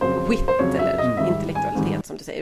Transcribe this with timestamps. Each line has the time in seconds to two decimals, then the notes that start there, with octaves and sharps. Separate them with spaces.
0.01 F2 C#3 F#3 C5
0.48 C5
0.59 F2 C#3 F#3 C#5
0.79 E5
0.98 D#5
1.17 G#2 D#3 G3 E5
1.55 G#5
1.75 G#2 D#3 G3